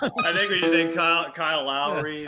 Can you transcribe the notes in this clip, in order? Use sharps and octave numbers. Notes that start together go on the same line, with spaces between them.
D#6
E3